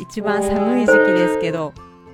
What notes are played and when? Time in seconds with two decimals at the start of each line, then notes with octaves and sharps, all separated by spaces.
0.21 G3 G#3
0.88 D#4 A4 C5